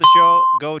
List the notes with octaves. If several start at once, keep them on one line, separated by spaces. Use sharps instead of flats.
C6